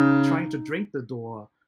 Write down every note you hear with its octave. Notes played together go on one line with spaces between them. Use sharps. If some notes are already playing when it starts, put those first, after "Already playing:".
Already playing: C#3 D#4